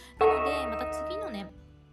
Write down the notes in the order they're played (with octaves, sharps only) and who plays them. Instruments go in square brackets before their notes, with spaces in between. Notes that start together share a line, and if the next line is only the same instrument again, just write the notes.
[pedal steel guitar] D#4 E5 [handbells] A4 F#5 C#6